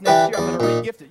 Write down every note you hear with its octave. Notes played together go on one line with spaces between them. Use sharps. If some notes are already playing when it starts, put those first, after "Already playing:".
E3 G4 B4 D5
E2 D5
A#2 D#4